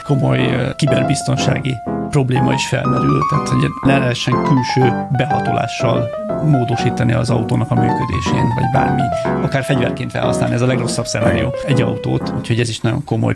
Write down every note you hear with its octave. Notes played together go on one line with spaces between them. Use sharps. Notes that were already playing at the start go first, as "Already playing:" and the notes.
Already playing: E5
F2 D3 F3 A#3
A1 G2 E3 G#3 C4 E5
F5
F5
A1 G2 E3 G#3 C4 F5
E2 C3 E3 G#3
E2 C3 E3 G#3 G#5
A#5
C#2 B2 G3 B3 D#6
D#6
D6
C#6
C#2 B2 G3 B3 C6
C#2 C3 F3 A3
C#2 C3 F3 A3 C6
B5
A5
G#5
G2 D3 G3 G5
F#5
G2 D3 G3 G5
F5
F5
D2 C3 F3 E5
D5
D#5
D2 C3 F3 E5
F5
G5
B1 B2 F#3 A#3 F#5
B1 B2 F#3 A#3
G2 D#3 F#3 A#3 F#5
A5
C6
C#6
G2 D#3 F#3 A#3 B5
A#5
A5
G5
C#2 C#3 F#3 B3 G5
F#5
F5
E5
C#2 C#3 F#3 B3
E2 C#3 F#3
E2 C#3 F#3 D#5
A1 A2 F3 A#3
A1 A2 F3 A#3 D5
C#5
C5
F2 C#3 F3 G#3 C4 B4
F2 C#3 F3 G#3 C4